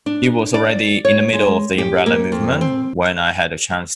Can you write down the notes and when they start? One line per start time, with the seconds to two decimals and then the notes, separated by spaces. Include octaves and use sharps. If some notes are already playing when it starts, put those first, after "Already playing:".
0.06 D4
0.54 D5
1.05 C#5
1.33 G#3
1.78 G4
2.06 A#3
2.32 F2
2.61 C4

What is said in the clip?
It was already in the middle of the umbrella movement when I had a chance